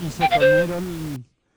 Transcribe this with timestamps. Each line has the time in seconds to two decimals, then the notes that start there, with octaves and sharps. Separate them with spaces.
0.21 G5
0.31 F5
0.40 C5